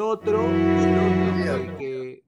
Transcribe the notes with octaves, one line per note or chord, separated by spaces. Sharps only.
F#2 E3 E4 F#4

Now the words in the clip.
otro, y el otro que, que-